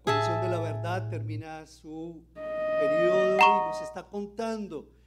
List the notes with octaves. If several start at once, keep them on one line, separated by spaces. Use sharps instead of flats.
A2 G#4 E5 A5
D#5
F#5 A#5 C#6